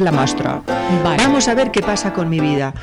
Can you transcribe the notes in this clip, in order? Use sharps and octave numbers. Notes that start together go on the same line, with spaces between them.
E2 D3 A3 D4
A2 F3 C4 F4 A4
C3 F3 A3
E3 A#3 D4
C3 G3